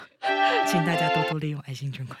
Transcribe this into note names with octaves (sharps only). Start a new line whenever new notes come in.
D4 G4 E5 G5
C4 F4 A4 F5 A5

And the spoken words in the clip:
请大家多多利用爱心捐款。